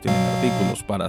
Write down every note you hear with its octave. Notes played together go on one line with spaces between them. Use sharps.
B2 F#3 F5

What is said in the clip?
tienen artículos para